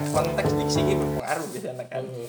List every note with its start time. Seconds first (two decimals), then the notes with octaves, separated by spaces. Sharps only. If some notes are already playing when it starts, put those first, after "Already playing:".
Already playing: D3
0.14 D2 B4
0.44 D3 A4
0.75 D2 F#4